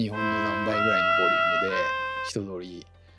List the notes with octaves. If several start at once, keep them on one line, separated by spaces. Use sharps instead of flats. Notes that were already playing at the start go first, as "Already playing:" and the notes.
E4 C5
E5 F6
C5